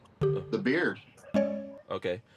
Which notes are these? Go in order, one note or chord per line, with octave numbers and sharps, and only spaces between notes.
D3 G4
G#3 C#4 C#5 D5